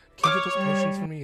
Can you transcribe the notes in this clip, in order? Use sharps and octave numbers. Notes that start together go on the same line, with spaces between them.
C#5 D6 D#6 F6
G3